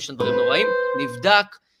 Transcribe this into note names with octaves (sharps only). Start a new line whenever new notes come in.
B4 C5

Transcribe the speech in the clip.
שם דברים נוראים, נבדק,